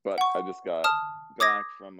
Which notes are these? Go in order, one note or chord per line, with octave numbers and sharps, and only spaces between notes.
F#5 C#6
A5 D#6 F6
D6 D#6 G#6 A#6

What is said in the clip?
but I just got back from